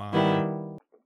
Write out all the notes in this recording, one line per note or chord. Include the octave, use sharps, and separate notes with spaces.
D#3 G3 B3 E4